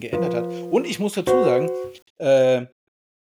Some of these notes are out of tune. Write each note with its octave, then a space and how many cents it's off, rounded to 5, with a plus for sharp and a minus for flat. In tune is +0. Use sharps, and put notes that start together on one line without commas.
F3 +0 B4 -40
F#4 +0 C5 -30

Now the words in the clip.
geändert hat. Und ich muss dazu sagen, äh,